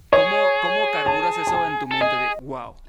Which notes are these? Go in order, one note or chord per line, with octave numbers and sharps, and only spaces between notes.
G#4 C#5
A5
A5
G#5
A4
G#4 D#5